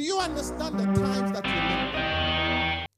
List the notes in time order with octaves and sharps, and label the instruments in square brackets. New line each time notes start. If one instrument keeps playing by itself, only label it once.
[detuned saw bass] B1
G3
[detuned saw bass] G#1 [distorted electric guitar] G3 C4
[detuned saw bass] C2 [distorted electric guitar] D#5 G5
[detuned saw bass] E2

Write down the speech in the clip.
you understand the times that you live in?